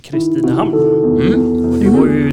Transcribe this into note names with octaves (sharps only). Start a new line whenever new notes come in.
D#3 E4
C3 F#4
D#3 A4
E2
E2
E2
F#4
E2 G#4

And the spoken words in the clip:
Kristinehamn. Mm. Och det var ju